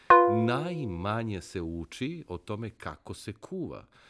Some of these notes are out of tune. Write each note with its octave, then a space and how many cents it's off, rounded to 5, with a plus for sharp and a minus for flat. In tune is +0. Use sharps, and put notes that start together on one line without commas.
F4 +0 B4 +0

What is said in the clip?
najmanje se uči o tome kako se kuva,